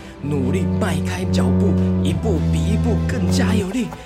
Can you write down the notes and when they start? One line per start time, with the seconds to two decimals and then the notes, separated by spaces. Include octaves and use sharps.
0.22 F#2
1.20 F#2
2.17 E2
3.15 F#2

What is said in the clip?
努力迈开脚步，一步比一步更加有力。